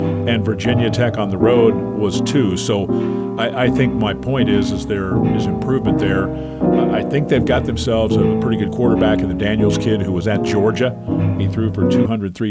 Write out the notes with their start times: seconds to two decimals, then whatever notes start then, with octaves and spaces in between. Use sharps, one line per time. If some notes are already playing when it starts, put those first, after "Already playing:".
Already playing: G2 E3 G3 B3
0.65 A#1 G#2 D#3
1.39 A#1 A#2 G3 B3 E4
2.13 A#2 G3 C4
2.88 A#2 G3 C4 F4
3.63 C2 B2 G3 C4
4.38 C#2 B2 G#3
5.11 B1 A2 E3 G3
5.85 C2 C3 D#3
6.61 D#3 F#3 B3 D4 F4
7.35 E1 D#2 D3
8.10 A2 E3 A3
8.83 C#2 C#3 F#3
9.58 G#2 E3 G#3 B3 D#4
10.33 A#2 F3 G#3
11.07 G#1 G2 E3
11.82 C#3 F#3 B3